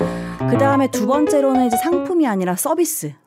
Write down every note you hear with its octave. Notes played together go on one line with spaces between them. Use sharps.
A#1
C3
A2
C6
B3
B4
G#4
F#5
F#5
C#4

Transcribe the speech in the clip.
그 다음에 두 번째로는 이제 상품이 아니라 서비스.